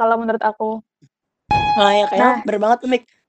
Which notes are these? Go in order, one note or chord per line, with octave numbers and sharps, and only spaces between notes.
G#5